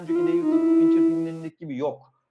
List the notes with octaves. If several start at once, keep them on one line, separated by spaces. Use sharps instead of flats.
E4
F4
D#4
E4